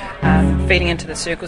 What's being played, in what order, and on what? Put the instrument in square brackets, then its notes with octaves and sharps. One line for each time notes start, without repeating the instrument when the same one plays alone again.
[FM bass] D2 [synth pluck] C#3 F#3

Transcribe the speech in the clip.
um, feeding into the circle.